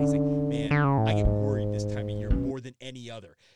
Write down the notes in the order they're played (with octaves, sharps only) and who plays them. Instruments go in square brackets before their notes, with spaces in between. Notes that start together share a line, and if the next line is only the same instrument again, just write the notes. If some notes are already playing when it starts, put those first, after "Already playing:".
Already playing: [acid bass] D3 [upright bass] C#4
[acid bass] D3
C#3
A2
G#2
[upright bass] D4
[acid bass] B2 [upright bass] C#4